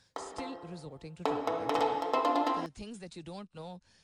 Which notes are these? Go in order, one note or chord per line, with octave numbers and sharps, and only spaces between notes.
G3
F3
D3
E3
D3
E3
D3
F3
C4 E4
D4 F4
D4 F4
C4 E4